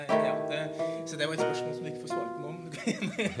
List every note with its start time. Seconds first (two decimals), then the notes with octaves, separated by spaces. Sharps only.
0.09 D#3 A3 E4 G4
0.79 E3
1.38 B2 A#4 D#5 F#5
2.10 F4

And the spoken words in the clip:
ja, det, så, det, var et spørsmål som du ikke får svare på nå.